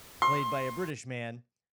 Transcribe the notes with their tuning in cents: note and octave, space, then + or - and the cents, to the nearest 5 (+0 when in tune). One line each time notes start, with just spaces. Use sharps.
C6 +20